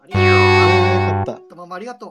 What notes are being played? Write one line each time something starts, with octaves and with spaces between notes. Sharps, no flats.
G2 F#4